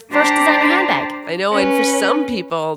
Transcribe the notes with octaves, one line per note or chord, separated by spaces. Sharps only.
D4 G4 C5 D5 A5 A#5
C#4 B4